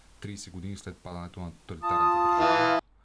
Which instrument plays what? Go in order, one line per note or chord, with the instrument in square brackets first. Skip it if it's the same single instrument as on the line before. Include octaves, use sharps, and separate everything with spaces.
[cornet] F4 [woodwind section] A5 D#6
[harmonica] E3 [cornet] F5